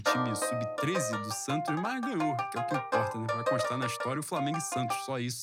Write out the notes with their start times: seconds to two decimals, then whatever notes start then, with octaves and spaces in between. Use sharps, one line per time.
0.06 D3 F3 A#3 D#4 A#4 D5
0.42 C5 D#5
0.78 A#4 D5
0.95 C5 D#5
1.13 A#4 D5
1.31 G4
1.50 F4
1.68 G4
1.77 G#4
1.85 G4
2.03 G4
2.20 F4
2.39 G4
2.56 F4 G#4
2.71 C5
2.74 G4 A#4
2.92 G3 D4 G#4 C5
3.29 A#4 D5
3.46 C5 D#5
3.59 D#5
3.64 A#4 D5
3.82 A#4 D5
4.00 A#4 D5
4.36 F4
4.54 G4
4.72 F4
4.90 G4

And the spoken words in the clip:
time sub-13 do Santos, mas ganhou, que é o que importa, né? Vai constar na história o Flamengo e Santos, só isso,